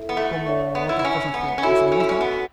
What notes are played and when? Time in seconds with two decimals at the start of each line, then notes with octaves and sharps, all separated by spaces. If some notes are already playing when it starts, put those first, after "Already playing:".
Already playing: E4 A4 E5
0.09 B3
0.17 A3
0.46 C#5 E5 C#6
0.75 B3
0.89 E4
0.99 E4
1.04 C#4
1.34 B3
1.58 C#4
1.62 E4 F#4 A4 C#5 E5 B5
1.92 C#4
2.00 E4
2.09 C#4
2.21 B3